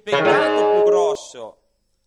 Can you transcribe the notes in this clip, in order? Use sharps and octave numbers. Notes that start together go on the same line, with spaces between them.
C#3
D#3
A2
D3
G#2